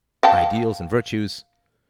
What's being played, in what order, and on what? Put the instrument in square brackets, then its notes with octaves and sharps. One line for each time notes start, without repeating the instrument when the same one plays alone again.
[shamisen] F5 G5 A5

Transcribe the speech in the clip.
ideals and virtues.